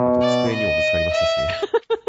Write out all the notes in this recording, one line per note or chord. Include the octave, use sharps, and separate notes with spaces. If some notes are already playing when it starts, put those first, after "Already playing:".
Already playing: B2
D5
D#5
E5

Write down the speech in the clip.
あと机にもぶつかりましたしね。